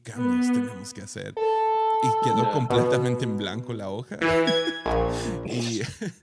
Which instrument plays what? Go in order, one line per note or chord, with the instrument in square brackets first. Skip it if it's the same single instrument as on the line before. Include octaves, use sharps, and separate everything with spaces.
[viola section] B3
[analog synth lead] A4
[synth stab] B2
E3
G#6
A#1